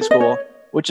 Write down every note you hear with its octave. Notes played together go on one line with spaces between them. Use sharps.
A4
D#5
C#5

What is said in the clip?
school, which